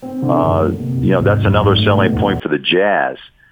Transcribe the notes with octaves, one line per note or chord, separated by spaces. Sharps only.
C4
D3
F#2
A#3
C3
E2
G#1
F#2
G#1
A3
B2
E2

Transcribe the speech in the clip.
Uh, you know, that's another selling point for the Jazz.